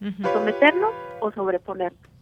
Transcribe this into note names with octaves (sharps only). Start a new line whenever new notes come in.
F4 G4 B4 C#5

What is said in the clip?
someternos o sobreponernos.